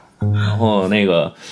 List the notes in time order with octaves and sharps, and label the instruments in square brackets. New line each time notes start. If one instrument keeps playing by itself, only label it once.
[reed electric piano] G#2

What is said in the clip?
然后那个，